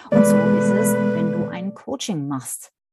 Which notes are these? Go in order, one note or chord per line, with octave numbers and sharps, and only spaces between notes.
B2 E3 G#3 A3 B3 B4 D5